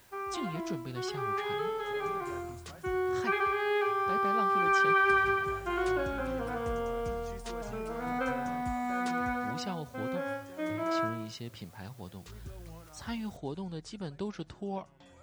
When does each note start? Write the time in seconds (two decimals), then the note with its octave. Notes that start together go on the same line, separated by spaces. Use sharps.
0.12 G4
0.34 F4
0.45 F4
0.55 E4
0.96 F#4
1.09 G#4
1.18 G4
1.38 G#4
1.59 A4
1.80 G#4
1.93 G#4
2.00 G4
2.21 F4
2.84 F#4
3.26 G4
3.33 G#4
3.40 G4
3.53 G#4
3.82 G4
5.66 F4
5.77 F#4
5.97 C#4
6.19 C4
6.39 A#3
6.48 B3
6.54 A#3
7.44 A#3
7.62 G#3
7.72 A3
7.89 A#3
7.99 B3
8.20 C4
8.28 B3
9.94 C4
10.16 C#4
10.58 D#4
10.78 E4